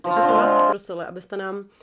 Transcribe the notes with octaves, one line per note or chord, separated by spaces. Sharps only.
F3
F4
C4
D3
G#3